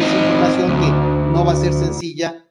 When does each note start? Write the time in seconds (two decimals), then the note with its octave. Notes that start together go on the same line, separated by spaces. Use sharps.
0.01 C4 D#4
0.68 D2